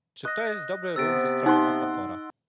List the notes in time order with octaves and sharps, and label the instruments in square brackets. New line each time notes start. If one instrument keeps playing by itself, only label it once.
[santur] D#5 [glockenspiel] F#6 A#6
[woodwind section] C3 B3 [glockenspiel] E6 A6 D7
[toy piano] D#4 [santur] F#5 C6